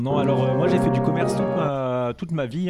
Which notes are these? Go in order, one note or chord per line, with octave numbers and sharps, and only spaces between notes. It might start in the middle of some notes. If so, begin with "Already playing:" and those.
C3 G3 A#3
C#5
C5
C3 G3 A#3 C#5
C#3 G3 A#3 D#5
C#5